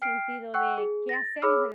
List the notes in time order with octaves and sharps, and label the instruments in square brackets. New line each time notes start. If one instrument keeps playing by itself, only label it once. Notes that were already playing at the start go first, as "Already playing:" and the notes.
[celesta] G5 F6 C7 D7
F#5 G5 C#6 E6 F#6
G#4
A6 A#6
G#4 C#5 B5 D6 E6 F6